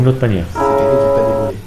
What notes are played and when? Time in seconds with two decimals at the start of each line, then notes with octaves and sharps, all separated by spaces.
0.55 C#3 E4 A#4